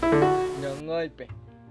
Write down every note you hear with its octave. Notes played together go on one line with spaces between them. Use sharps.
E4
D3
F#4